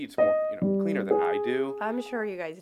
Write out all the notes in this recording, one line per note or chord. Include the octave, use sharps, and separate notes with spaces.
D#5
G3
G#4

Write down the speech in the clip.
eats more, you know, cleaner than I do. I'm sure you guys